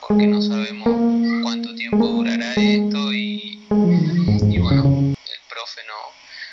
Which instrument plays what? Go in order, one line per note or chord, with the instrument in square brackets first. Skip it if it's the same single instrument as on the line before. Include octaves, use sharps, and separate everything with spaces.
[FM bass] G#3
A#3
G#3
A#3
G#3
G#3
F3
D#3
F3
G#2
G#2
F2
C#3
C#3